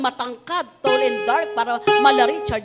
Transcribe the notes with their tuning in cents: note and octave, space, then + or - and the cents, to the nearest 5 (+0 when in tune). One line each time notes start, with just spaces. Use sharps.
G#4 +15
G#4 +5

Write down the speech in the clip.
matangkad, tall and dark, para mala Richard